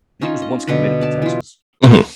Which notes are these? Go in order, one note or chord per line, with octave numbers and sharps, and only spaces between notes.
C#4 D#4 F4
D#5
B2 D3 B4 B5
D5 A5
E3 F4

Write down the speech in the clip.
he was once committed to Texas, mm-hmm.